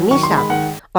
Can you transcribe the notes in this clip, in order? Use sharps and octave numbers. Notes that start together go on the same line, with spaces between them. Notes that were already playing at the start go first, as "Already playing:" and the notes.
Already playing: F#3
D#3 C#6
C6
G#3
B5
D#3 F#5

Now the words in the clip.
misa o